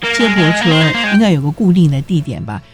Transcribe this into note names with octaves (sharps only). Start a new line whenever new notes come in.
A#3 A#4
G#3
G#3
A#3
C4 C5
D#4
A#3
G#3
G5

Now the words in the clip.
接驳车应该有个固定的地点吧？